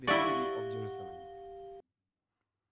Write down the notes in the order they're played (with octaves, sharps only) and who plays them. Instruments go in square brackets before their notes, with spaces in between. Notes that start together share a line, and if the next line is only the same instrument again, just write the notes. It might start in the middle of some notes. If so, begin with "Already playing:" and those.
[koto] E4 D5 [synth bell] G4 F5 G7 [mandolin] F#5 C#6